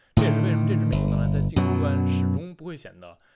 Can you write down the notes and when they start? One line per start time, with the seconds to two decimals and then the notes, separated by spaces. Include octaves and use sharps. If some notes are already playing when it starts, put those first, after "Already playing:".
0.17 A2 D3 D#3
0.92 G1
1.56 F#2 B2 F#3